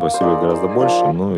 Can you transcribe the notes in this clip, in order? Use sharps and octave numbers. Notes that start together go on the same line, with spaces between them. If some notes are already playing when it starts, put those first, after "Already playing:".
Already playing: A#3
C5
G#3 D#4 D5
C5
F3 A#3 D4 F4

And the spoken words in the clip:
по себе гораздо больше, ну